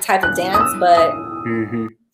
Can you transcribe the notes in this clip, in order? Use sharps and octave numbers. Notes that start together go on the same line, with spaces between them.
F#6
D#6
E6
D#6